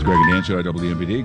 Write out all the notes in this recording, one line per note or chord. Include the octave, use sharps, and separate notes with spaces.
A#5
B5
A6
F6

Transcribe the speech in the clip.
It's Greg and Dan Show at WMBD.